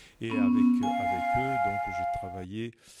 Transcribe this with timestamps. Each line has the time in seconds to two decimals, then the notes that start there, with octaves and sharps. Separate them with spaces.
0.30 B3 C#4
0.83 F5 G#5